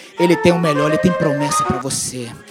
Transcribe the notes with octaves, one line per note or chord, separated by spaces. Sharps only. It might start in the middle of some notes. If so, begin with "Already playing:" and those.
A#5
A4
F#4
D6
C5
D#5
C5
D5
A#5
D#6
F#4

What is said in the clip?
Ele tem o melhor, ele tem promessa para você.